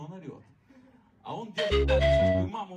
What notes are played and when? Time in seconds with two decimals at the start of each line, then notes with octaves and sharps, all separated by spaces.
1.58 D#5
1.71 C#2 G#4
1.88 C5
2.00 E5
2.21 F#2
2.34 F#2